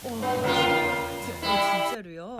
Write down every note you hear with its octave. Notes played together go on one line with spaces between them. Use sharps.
B3
C#3 A#3 F4
G3 E4